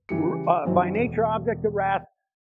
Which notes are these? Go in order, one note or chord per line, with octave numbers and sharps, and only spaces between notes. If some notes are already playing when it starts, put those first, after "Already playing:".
C#3 E3 G3 C#7
F#2 D#3 F#3 C4 C#4 E4
E1